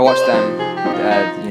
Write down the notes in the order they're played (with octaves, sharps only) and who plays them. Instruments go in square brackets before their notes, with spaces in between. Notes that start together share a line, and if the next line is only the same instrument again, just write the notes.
[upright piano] C3 [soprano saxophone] C5
[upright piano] F3 C4 D#4
[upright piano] C3 [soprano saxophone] G#4
[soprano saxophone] G4
[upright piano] F3 C4 D#4
[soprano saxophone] F4
[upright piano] F3 [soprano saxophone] D#4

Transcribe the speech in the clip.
watched them uh, you